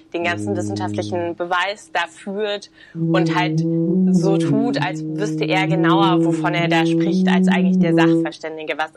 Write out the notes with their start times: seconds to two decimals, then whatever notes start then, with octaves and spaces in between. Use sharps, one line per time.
0.23 G#2
2.96 E3
3.26 D#3
3.56 E3
3.87 F#3
4.16 E3
4.47 C#3
4.77 D#3
5.68 E3
5.99 E3
6.28 D#3
6.59 E3
7.05 F#3
7.50 F#3
7.80 E3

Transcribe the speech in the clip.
den ganzen wissenschaftlichen Beweis da führt und halt so tut, als wüsste er genauer, wovon er da spricht, als eigentlich der Sachverständige, was